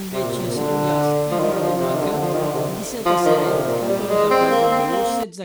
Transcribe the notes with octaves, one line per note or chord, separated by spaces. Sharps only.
C3
A#2
C3
A#2
D3
F3
D#3
G3
F3
C3
D#3
D3
F3
D#3
D3
C3
F3
D#3
D3
C3
A#2
G3
G#3
C4
A#3
C4
A#3